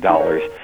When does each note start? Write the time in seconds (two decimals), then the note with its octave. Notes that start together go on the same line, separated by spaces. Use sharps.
0.09 D#4
0.15 C#5
0.20 A#4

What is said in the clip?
dollars,